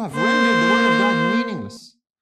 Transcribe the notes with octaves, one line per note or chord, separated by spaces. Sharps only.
A#3 C5